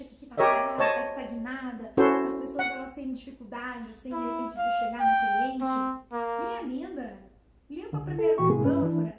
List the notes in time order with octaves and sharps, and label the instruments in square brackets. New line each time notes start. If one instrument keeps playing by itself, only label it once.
[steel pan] G4 A#4 C#5 D#5 E5
C5 C#5 D#5 A5
C#4 E4 F#4 A4 C5
F#5
[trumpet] E4
F5
G5
C4
A#3
[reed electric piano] C2 D3
A4
A#2 E3 F#4 G4 C#6
A2 C3 G#3 A#3 E4 G#4
G2 C#4 B4
E3 D4 E4